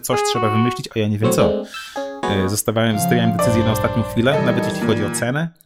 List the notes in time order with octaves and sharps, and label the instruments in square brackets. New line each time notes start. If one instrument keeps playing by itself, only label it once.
[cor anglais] G#4
F#4
[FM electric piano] A2 F#3 C4 C#5
G#3 A3 C4 D4
E6 G6
C#4 G#4
F#3 G#3 B3 G#4 C#5 D#5
[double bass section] C#3 F3 [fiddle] F5
[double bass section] A#1 G2 [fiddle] D4 C5 [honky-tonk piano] D5
[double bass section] D#3 E3 G3 [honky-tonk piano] A4 D#5 [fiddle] G#5
[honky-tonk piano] A#2